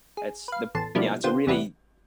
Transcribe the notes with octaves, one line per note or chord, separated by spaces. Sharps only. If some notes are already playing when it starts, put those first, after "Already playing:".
G#4
B4 F5
A1 E2 A4 A5 C6
B2 F3 G3 A#3 D4 E4
D3 B3 F4 G4 C5
E2 C3 G3 B3 E4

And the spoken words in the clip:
it's the you know it's a really